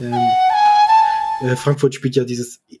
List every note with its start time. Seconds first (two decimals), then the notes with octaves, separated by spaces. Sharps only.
0.12 G#5
0.16 F#5
0.50 A5
0.54 G#5
0.88 A5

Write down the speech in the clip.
Ähm, äh, Frankfurt spielt ja dieses